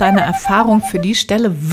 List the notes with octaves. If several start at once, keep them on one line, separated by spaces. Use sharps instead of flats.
F5
G5
D5
F5
G5
G5
A5
A5
G5
D5